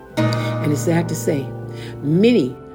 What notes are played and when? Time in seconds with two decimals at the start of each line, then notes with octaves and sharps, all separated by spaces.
0.17 A#2 G#3 D#4